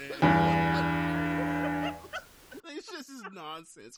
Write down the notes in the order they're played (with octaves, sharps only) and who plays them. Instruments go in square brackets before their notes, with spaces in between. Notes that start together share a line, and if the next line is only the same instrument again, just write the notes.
[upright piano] E2 G2